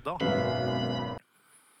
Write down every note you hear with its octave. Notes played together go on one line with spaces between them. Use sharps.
G#1 F#2 B2 B4 E5 F5 B5